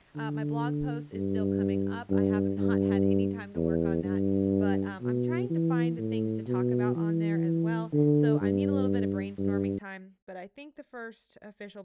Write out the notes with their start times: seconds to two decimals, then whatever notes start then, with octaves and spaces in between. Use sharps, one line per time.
0.16 D3
1.14 G2
2.10 G2
2.59 G2
3.56 E2
4.04 G2
5.01 B2
5.50 E3
5.99 A2
6.47 B2
6.96 E3
7.93 D3
8.41 G2
9.39 G2